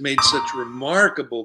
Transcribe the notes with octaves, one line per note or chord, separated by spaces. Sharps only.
D6
C6
A#5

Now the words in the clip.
made such remarkable